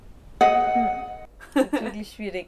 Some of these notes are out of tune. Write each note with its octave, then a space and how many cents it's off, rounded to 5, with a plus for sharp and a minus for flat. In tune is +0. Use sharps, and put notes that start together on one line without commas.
D#5 +10 F#5 +5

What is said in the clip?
Hm. Das ist wirklich schwierig.